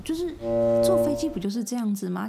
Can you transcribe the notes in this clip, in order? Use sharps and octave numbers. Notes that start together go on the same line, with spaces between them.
A#2